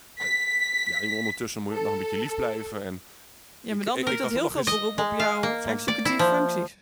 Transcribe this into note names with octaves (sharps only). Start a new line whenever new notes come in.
B6
A4
A#4
D#5
G#3
F5
A#3
D5
E4
F3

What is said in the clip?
eh, ja, ondertussen moet je ook nog een beetje lief blijven. En Ja, maar dan ik dat heel veel beroep op jouw executieve functies.